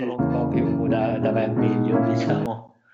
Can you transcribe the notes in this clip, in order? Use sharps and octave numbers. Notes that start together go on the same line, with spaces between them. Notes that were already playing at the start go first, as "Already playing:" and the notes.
E2 C#3 E3 A#3
F#2 C#3 E3 A#3
B2 G#3 C#4 E4
A#2 G#3 C#4
B2 G#3 D#4
A#2 A#3 C#4 E4
D#3 G#3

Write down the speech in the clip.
un po' più da, da Evangelion, diciamo.